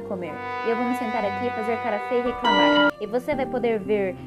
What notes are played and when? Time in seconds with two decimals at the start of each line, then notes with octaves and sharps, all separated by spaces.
0.25 B3
2.45 F#2 D4 A#4 B5